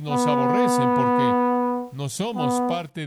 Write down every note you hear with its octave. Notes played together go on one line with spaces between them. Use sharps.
B3
B3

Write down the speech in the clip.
nos aborrecen porque no somos parte